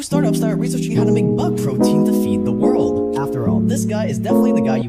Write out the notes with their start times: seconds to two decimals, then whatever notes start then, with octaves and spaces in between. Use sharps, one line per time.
0.12 E3 G3 B3 D4 G4
0.95 B2 G3 A#3 D#4 G#4
1.78 G#3 B3 D#4 F#4 B4
2.62 A#3 D4 F4 G#4 C5
3.46 A2 F#3 A3
4.29 A3 C4 F4 A#4 C#5